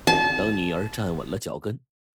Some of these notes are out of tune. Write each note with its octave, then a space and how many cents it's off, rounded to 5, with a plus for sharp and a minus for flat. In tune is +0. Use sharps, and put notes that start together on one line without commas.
A5 -30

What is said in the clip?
等女儿站稳了脚跟，